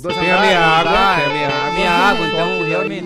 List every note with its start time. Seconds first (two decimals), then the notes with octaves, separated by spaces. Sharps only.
0.10 A4
0.37 B4
0.56 A4
0.74 G#4
0.85 G#4
0.93 A4
1.12 B4
1.30 A4
1.49 A4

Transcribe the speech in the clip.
dois Tem a andares, meia um água, andar, tem a meia é, água. Meia água, Só então que realmente...